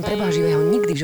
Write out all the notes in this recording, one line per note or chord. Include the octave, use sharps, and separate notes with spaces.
G#3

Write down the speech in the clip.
pre Boha živého nikdy v